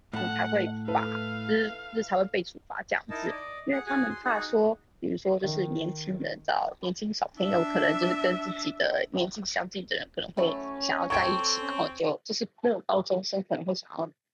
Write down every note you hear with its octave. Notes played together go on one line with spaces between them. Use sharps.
A2 F#5 A5
E4 A4 B4 F5
D#4 E4 A#4 D#5 A5
D5 D#5
G#4 F#5
F#4 G#4 G#5
C6
D#4 F#4 G#4
D#3
D4 E5
E3 F#3 A3 C#4
C4 G4 A4 C#5 G5 C#6 G#6 D7
C#4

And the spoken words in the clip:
你才会罚，就是就是才会被处罚这样子。因为他们怕说，比如说就是年轻人，找年轻小朋友，可能就是跟自己的年纪相近的人，可能会想要在一起，然后就就是那种高中生可能会想要，